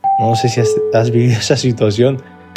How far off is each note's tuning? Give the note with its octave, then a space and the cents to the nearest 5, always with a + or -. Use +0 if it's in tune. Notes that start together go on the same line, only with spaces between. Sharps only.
G5 -5
A4 -40